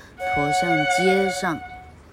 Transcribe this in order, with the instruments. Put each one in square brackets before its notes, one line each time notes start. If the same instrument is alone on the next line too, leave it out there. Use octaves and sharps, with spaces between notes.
[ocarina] C#5 [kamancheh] F#5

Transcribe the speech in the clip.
驮向街上，